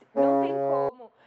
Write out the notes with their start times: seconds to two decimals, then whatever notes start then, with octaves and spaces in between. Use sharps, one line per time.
0.17 C#3
0.48 C#3